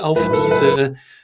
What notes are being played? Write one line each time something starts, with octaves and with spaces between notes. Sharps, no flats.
B1 A2 E3 B4
A4
B4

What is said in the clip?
auf diese,